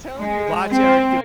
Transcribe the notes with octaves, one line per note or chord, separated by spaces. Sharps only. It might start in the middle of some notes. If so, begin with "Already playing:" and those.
G#3
C4